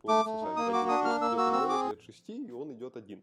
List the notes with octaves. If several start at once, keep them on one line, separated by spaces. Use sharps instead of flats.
A3 D6
A3
D#4
A#3 D#6
F#4 D6
D4 D#6
A#3 F6
A#3 E6
F#4 E6
C4 E6
G#4 D6